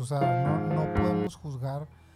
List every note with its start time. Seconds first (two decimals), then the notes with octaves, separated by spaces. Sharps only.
0.21 F3 F5
0.46 G#2
0.71 F3
0.95 G#2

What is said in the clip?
O sea, no, no podemos juzgar